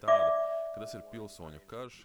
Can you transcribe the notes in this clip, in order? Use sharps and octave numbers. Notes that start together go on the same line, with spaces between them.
D5 E5 D6